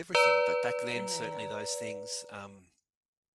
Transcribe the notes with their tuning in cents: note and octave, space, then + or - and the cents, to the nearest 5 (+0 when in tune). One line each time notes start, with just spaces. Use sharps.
B4 +0 D5 -20 A#5 +0